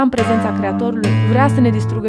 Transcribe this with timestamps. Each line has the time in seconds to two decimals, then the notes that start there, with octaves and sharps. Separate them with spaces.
0.18 G2
1.04 A2